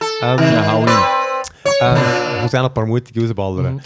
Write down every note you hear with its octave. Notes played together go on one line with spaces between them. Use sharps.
A4
D#3
C4 B4 D5
C#5
A#2 D4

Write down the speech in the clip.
Ähm, Ja, hau rein. ähm, ich muss auch noch ein paar mutige rausballern.